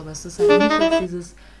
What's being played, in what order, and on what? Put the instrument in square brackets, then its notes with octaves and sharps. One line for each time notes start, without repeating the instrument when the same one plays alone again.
[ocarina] G#4
[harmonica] D4
D4
D#4
E4
E4